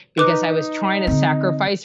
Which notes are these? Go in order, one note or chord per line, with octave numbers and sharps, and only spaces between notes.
D#4 B4 D6 F#6
D3 C4